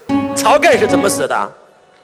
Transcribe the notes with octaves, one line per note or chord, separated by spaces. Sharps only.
C#4
B3
C#4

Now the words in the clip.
晁盖是怎么死的？